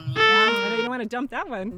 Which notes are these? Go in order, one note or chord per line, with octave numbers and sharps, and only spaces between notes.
A4
A#4